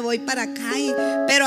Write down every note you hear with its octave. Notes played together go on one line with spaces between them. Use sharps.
C#4
C#4
G#4
C#5
C#4 E5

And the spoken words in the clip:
voy para acá. pero